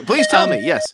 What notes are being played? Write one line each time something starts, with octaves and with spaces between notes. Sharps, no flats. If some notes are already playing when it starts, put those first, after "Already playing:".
D#5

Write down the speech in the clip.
Please tell Um, me. Yes.